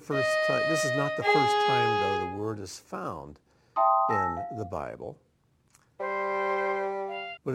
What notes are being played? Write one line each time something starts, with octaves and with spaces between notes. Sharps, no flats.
D#5
G#4
E5 G5 A5 C6 D#6
G#5 A5 E6 A#6
F5
G3 C5
F5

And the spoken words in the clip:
first time, this is not the first time, though, the word is found in the Bible. But